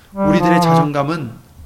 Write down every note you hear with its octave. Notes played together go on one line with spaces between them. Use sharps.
G3
F3
E3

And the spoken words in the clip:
우리들의 자존감은